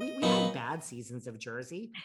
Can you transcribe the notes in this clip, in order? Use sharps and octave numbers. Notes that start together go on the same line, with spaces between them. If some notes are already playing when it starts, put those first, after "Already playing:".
Already playing: D#5
A#2 F#3 B3 D#4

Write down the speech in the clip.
we, we had bad seasons of Jersey.